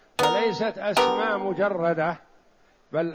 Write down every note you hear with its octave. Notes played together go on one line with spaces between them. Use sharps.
B3 A#4
D3 B3 G4 A#4